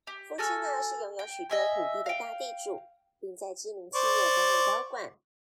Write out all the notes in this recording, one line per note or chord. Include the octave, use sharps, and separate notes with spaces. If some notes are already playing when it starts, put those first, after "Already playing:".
G4
F#4 A4 G#5 F6
G5
D#5 E5 G#5
F5 G5
C5 D5 C#6